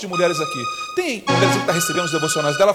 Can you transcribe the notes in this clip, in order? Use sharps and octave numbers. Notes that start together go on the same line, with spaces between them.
D#6
B2 C#4 G#5 C#6
D#6 F#6